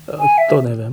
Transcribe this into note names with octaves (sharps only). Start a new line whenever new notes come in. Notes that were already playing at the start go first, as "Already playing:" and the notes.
G#5
E5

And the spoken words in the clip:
E, to neviem.